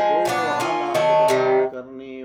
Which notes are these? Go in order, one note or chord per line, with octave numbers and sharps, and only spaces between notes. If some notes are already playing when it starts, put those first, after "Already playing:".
Already playing: F3 G#3
A#2 F#3 B3 D4
A#3 C#4 F4
D#3 F#3 A3
C3 D#3 G3